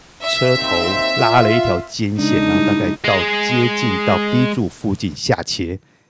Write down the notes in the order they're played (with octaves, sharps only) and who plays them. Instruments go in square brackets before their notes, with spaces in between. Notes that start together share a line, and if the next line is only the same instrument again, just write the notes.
[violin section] E5
[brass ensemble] D#2 C4
F4
[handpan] C#3 G#3 D4 [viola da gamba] D#4
[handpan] G3 A3 E4
[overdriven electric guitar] G#3 G#4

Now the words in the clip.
车头拉了一条肩线，然后大概到接近到 B 柱附近下切，